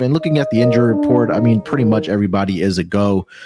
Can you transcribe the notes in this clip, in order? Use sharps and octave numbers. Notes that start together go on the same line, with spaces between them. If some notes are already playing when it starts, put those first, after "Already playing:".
D#5
F#3 A#4 D#5
D4
C#3 D#4
D#3 A#4